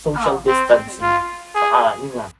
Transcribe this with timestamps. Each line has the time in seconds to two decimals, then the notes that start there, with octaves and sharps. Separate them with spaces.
0.47 C4
1.01 F4
1.55 G#4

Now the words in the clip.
social Oo, distancing. Saka yun nga,